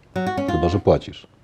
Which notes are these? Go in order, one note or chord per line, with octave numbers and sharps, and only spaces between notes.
F#3
F#4
C#4
F4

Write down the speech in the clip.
Chyba, że płacisz.